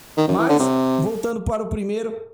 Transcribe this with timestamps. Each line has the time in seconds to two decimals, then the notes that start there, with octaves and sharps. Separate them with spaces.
0.17 D#3
0.28 F#2
0.38 E3
0.49 D3
0.60 C3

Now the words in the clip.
mas voltando para o primeiro,